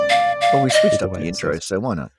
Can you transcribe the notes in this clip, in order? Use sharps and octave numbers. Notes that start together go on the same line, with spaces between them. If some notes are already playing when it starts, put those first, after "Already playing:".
Already playing: D5
F5
F5
F5
D#5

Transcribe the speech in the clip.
Well, we switched up the it intro, so why not?